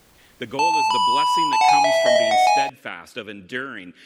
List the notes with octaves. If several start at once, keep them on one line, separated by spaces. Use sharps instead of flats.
A5
A5
B5
A5
F#5
G#5
E5
D#5
E5
F#5
G#5